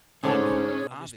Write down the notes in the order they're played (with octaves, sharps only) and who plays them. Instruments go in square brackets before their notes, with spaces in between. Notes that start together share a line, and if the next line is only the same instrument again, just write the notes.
[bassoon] G#2 [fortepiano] D3 A3 [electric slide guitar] C#4 [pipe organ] G#4 C#5